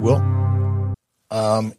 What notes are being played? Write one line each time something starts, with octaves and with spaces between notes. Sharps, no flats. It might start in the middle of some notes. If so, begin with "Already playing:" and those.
Already playing: G2 C3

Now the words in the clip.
will, um,